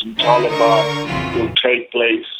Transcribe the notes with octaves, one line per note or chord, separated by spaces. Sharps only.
D3 D#3 D#4 E4 C5
D3 A#4 C#6
A#1 F2 C#3 E3 F4 F#4